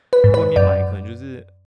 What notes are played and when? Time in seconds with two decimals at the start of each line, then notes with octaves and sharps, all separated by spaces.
0.13 B4
0.24 G#2
0.34 B4
0.56 F#2 D5